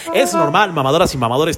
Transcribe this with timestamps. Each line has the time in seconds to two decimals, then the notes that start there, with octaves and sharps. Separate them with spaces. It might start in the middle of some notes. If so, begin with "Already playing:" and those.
0.07 E4
0.15 F4
0.33 E4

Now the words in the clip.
Es normal, mamadoras y mamadores.